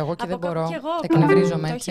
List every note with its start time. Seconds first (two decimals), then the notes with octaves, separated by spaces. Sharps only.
1.10 E4
1.16 D#3
1.22 D4
1.28 G4
1.35 F3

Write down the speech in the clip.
Εγώ και Από δεν κάπου μπορώ. κι εγώ. Εκνευρίζομαι Το έτσι.